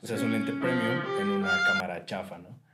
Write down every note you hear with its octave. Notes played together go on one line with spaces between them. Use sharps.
C#4
F3
G4
F5